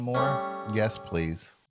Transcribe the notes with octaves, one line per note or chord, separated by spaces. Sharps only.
G3 A3 C#4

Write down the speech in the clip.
more? Yes, please.